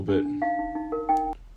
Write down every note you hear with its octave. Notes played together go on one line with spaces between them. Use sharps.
D4
D4
D#4 F5
D#4
D#4
A#4
D#4 G5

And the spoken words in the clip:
but